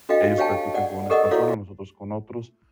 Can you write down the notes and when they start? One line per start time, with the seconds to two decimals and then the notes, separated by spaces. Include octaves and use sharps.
0.09 D4 F#4 A4 D#5 F5 G5
0.38 G4 C#5 F5 G5 A5
0.74 D5 F#5
1.10 G4 A4 A#4 D5 D#5 F#5
1.31 E4 F#4 A4 C#5 D5 F5